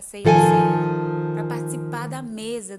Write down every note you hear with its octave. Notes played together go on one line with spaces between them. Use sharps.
D#3 F3 A4 F#5 G#5